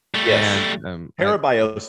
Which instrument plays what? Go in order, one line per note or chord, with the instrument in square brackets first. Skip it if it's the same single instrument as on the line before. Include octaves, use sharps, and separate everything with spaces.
[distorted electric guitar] G3 A3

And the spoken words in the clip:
Yes. And, um, parabiosis.